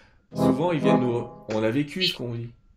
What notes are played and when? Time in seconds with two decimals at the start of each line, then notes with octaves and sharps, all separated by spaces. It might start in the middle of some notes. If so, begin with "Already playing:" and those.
0.34 F2 C3 E3 G#3
0.79 C3 E3 G#3